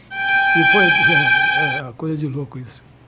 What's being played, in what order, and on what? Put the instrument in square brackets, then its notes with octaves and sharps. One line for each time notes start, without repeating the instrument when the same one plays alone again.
[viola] G5 G#5